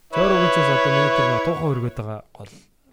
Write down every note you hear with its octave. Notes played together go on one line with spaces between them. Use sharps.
E4 B4 C#5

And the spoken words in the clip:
Joe Rogan-чаас одоо миний тэр нэг тухай өргөд байгаа гол